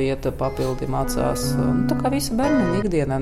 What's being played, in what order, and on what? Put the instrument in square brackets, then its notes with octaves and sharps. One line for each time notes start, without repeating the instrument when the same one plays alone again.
[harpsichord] G#4
[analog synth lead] B3
[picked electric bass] C#3
[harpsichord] D#2 B4 C6 [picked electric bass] B2 [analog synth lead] D#5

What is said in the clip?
iet papildi mācās. Nu, tā kā visi bērni ikdienā,